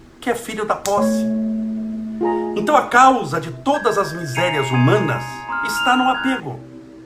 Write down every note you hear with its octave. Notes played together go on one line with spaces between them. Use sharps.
A3 C#5
F4 G#4 A#5
G6 G#6
G#5 A#5 C7 C#7 D#7 F7
G#5 C6 D#6 G#6 D#7
A#5 C6 D#6 F6
F6 F7
F#6 G#6